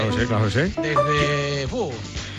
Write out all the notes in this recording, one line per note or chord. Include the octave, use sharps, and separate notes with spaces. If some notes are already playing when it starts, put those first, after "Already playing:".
B3
E4
D5 D6